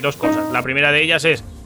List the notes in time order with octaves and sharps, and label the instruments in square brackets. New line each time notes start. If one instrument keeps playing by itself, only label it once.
[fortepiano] D#4